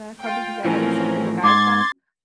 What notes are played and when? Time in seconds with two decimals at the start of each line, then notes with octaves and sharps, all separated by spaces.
0.20 F4 G5
0.65 A2 E3 F3 C4 C#4 A#4
1.44 G#2 C6 D6 G#6 A6